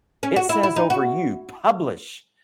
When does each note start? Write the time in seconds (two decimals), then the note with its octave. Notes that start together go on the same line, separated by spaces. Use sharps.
0.23 C#4
0.36 F#4
0.49 E4
0.63 E4
0.76 D#4
0.90 F#4